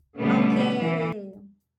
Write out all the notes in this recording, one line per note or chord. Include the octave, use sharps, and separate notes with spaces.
B2 D3 G3 A3 B3 C#4
E3